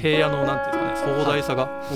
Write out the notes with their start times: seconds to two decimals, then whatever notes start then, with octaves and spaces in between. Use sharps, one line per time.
0.13 C#4
0.43 C#4
0.73 E4
1.03 C#4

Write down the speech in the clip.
平野のなんていうんですかね壮大さが